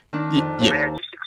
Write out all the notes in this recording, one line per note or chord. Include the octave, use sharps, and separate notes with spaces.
D#3 D4
F2
D#2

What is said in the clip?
Y- yeah. may I just